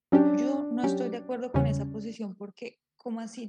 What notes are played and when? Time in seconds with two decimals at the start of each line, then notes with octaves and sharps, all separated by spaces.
0.12 F#3 C#4 D4 G4
0.84 F#3 C#4 G4
1.54 E2 C#3 G3 C#4